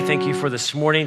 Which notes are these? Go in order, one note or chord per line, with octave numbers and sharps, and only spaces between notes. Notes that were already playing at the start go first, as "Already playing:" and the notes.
Already playing: F#3 C#4 F#4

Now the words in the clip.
Thank you for this morning.